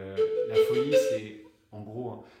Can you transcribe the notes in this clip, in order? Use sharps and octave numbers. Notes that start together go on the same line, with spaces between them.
A4
B4
A4
A4
C5